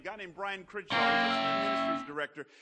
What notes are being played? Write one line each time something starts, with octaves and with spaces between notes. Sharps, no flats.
A#3 C#4 G5
E5